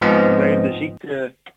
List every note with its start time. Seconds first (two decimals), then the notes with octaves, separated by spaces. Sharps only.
0.01 G#2 F3 B3 C4 D#5